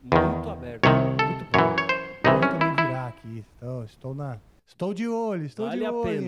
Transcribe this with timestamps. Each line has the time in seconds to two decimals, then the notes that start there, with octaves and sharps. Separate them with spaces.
0.12 E2 D#3
0.83 C2 C3 D#3 C#5
1.19 A4
1.54 F#2 E3 C#5
1.78 C#5
1.89 C5
2.24 C2 C3 E3 D#4
2.43 C#4
2.61 E4
2.78 E4